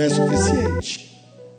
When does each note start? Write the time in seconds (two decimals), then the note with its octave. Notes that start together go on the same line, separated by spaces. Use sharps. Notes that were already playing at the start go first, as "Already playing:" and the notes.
Already playing: D3
0.11 G3 A4
0.29 B4
0.36 F2 G4
0.47 A4
0.60 F2
0.66 B4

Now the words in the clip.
é suficiente.